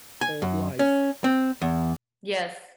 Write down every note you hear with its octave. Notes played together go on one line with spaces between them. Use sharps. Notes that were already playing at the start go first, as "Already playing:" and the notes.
G#5
F#2
C#4
C4
E2